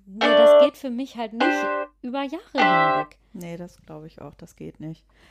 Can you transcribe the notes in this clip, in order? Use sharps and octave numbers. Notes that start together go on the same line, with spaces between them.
A3 D4 A4 D5
D4 G4 C5
D4 G4 C5 E5